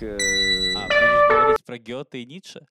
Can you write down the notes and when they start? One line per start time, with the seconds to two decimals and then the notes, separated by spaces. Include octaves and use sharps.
0.19 B6
0.90 D5
1.30 A4